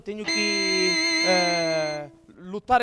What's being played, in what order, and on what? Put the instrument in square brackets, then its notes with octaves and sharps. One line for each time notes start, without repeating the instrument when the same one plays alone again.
[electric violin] E4 C7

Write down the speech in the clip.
tenho que é, lutar